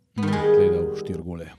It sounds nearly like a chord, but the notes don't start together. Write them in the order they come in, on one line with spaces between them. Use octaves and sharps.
B3 D#3 G3 G#3